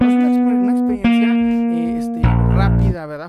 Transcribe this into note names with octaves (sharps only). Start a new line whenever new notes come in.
B3
A#3
A#1